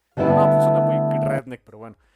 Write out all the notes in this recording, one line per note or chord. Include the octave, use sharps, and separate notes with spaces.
D3 G3 A3 B3 E4 B4